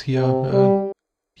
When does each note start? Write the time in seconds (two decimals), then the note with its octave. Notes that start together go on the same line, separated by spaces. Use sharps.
0.14 C3
0.52 G3